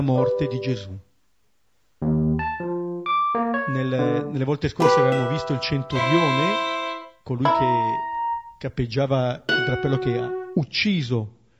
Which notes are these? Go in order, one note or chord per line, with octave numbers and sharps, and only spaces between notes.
G4 B4 D5
D#2
A5
F3
D6
A#3
C#5
D3
G4 B4
E5
E4 C5
E4 A#5
F#4 F#5